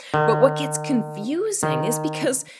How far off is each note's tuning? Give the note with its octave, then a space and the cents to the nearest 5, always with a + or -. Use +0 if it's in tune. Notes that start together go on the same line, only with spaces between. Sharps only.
D#3 -45
D#3 -15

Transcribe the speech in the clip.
But what gets confusing is because